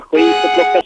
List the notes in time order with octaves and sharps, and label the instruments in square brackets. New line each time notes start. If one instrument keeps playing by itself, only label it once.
[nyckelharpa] G#4 F#5